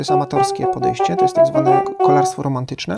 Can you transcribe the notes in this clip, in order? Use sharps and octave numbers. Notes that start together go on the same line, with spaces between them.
F#4
G4
F#4
F#4
G4
F#4
E4
D#4
F#4
G4
F#4